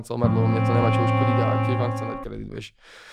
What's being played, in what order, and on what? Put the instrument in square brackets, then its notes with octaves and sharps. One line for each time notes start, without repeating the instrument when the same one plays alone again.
[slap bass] A2 F3 A3 [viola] C4 C#4